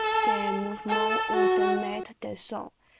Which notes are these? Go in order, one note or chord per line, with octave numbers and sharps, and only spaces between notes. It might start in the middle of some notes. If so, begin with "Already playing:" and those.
Already playing: A4
A4
F#4